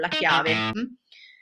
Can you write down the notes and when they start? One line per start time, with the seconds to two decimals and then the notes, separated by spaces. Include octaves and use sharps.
0.13 D#4
0.30 E3
0.47 A2